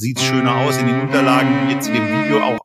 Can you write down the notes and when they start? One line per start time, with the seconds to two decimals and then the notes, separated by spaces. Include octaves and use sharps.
0.17 C3
1.08 C#3 C4
1.85 A3 D#4